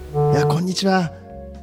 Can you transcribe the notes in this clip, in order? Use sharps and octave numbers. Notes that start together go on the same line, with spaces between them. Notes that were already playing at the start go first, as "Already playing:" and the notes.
D3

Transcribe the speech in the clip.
「いやこんにちは。